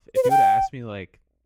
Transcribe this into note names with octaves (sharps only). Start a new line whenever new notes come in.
C5
B4
G5